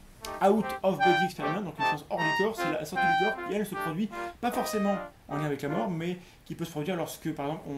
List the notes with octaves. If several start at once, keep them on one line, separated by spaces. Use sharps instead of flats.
A3 D#4 G4
C4 G4
G3 D4 F4 G5
A3 C4 G4
A3 C4 D#4 G4 A5
A3 D#4 G4 A#5
C4 F4
C4 F4 G5
C4 F4
A3 D4 G4
G3 A#3 F4
A3 C4 D#4 G4 D#5
G3 D4 F4
A#3 D#4 G4
A#3 D4 F4